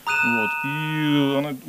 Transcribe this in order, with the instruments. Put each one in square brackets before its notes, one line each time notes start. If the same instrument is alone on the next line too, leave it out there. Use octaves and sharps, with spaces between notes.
[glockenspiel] A#5 D#6 F#6 D#7 E7